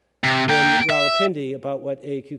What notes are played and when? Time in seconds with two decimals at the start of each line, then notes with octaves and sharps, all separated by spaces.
0.24 C3
0.49 A#3 G5
0.89 E5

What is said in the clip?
in Rawalpindi about what A.Q.